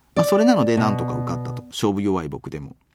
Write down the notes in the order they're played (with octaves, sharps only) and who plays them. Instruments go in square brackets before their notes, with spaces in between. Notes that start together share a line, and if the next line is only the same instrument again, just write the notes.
[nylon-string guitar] D5
B2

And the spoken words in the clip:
まあ、それなのでなんとか受かったと。勝負弱い僕でも。